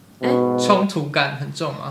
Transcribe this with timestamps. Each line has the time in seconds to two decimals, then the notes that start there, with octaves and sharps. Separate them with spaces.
0.22 G#2 B2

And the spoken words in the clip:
冲突感很重啊？